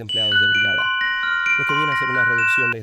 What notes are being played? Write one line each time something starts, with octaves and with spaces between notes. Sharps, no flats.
F#7
F#6
D7
C6
A#6
F6
D7
C6
A#6
F#6
E7